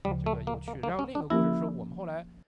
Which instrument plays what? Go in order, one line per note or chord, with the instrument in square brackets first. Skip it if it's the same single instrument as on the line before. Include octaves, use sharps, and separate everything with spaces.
[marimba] D2 C#3 F3 [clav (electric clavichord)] G3
[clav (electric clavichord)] A3
A#3
A#3
A#3
C#4
D4
[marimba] F3 A#3 C#4 G4 A#4 [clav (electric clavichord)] E4